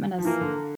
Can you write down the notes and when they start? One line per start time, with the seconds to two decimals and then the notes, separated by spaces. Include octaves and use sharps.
0.18 F3
0.25 E3 A#3
0.41 D3